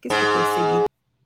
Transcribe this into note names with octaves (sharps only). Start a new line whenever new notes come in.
G#2